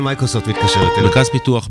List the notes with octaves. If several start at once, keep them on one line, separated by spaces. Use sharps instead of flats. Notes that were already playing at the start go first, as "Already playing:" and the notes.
Already playing: D4 G4
A#4 A#5